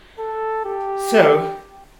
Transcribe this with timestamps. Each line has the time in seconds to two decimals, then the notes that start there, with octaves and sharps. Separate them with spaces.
0.19 A4
0.65 G4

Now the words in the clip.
So,